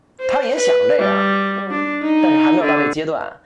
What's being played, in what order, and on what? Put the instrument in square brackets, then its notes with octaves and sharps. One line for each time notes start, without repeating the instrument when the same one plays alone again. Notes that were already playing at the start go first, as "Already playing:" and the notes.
[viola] C5
B4
G3
D4
D#4
D3